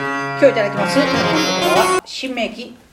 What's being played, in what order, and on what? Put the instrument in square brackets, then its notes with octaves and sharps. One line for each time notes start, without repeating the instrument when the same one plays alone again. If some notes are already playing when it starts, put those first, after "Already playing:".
Already playing: [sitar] C#3
F3
C#4
C4
A#3
G#3
F#3
F4
F#4